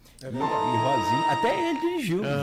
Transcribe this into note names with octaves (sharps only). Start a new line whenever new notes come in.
D#4 E4 A4 A5 A#5 C6